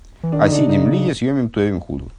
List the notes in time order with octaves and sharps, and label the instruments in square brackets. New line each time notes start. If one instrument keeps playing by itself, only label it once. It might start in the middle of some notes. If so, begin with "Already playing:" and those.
[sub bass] E3
[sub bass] D#3 [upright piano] D4
[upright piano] D#4
[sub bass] D3 [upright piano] D4
[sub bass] C3
[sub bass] C#3 [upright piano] D#4